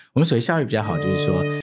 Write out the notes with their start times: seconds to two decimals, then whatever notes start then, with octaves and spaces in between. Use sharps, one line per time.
0.83 D3 D#5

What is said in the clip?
我们所谓效率比较好，就是说，